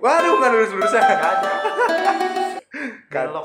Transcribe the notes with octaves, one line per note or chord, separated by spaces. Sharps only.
C5
E5
G5
E5
D5
E4
F#4
G4
F#4
F#4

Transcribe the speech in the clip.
waduh nggak ada lurus lurusnya. enggak ada. Kacau.